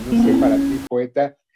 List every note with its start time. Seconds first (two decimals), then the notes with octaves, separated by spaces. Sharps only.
0.12 A#3
0.19 C4
0.25 E4
0.32 C#4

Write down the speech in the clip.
No sé, para ti, poeta,